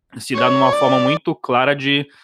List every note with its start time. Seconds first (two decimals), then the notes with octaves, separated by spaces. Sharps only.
0.35 C#5
0.73 D5